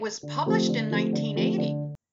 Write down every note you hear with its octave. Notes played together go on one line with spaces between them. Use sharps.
D3
F3 A3 C4 G4
D3
F3 A3 C4 G4
D3
F3 A3 C4 G4
D3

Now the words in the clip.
was published in 1980.